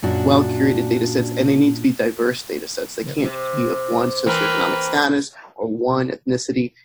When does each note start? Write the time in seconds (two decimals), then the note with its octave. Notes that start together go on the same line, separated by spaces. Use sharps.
0.02 F#2 A#2 D4 F#4
3.25 C3
4.26 E3 A#3 C4 A#4 B4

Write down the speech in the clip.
well curated data sets and they need to be diverse data sets. They yeah. can't just be of one socioeconomic status or one ethnicity.